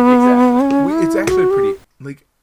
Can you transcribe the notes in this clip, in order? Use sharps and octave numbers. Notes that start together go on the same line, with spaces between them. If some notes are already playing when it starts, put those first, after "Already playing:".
Already playing: B3
C#4
E4
F#4
G4